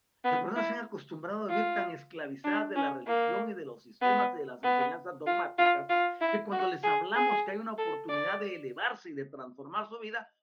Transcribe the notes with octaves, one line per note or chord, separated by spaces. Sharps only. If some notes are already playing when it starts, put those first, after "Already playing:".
B3
E4
F4
D4
C#4
A#3
B3
B3
F4
F4
F4
E4
F#4
G#4
G#4
A4
D5